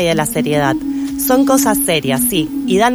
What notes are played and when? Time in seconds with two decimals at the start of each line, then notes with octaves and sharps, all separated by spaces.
0.11 G#3
0.19 A#3
0.34 B3
0.50 C#4
0.64 D#4
0.80 C#4
0.95 C#4
1.11 C#4
1.26 C#4
2.03 B3
2.33 D#4
2.48 C#4
2.63 B3